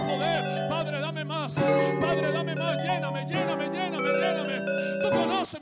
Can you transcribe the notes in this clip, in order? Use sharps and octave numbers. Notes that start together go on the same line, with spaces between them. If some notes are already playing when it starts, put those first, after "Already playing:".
Already playing: D3 G3 B3 F#4 E5 G5
F#5
F#5
D5
C#5
E5
D3 F#3 C#4 F#4 C#5
A#4
G4
G4
G4
C#5
E5
F#5
A#5
E3 G3 C#4
B4
C#5
D5
E5
D5
C#5
D5
C#5
B2 A#3 E4 G4 B5